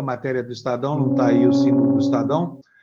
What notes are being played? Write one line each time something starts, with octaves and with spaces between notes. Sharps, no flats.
C3 C#4